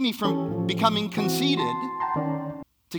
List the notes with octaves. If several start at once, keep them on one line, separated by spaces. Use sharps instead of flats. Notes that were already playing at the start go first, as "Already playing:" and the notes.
E3 C#4 G4 A4
A2 F3
E3 C4 F#4
A5 C6
F#5 G5 A5 A#5 C6
D#3 C#4 D5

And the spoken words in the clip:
me from becoming conceited, to